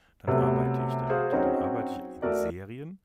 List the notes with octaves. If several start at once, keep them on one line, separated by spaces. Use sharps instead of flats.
C3 F#3 A3 B3
F#4 G#4 C5 F5
F#3 C4 C#4 D#4 F#4
A3 F#4 A#4 D5